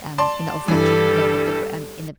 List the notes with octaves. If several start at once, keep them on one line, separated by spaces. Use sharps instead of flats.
D5 A5 C6
G2 E3 G3 A4